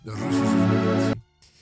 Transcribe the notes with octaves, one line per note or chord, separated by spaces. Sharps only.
A2 F#3 A3 C#4 D5 F#5
E5